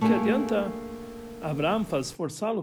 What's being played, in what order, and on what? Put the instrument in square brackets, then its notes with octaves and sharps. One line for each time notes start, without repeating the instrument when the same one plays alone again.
[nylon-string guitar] A3 A#3 D4 G4 G#4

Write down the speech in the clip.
que adianta Abraão faz forçá-lo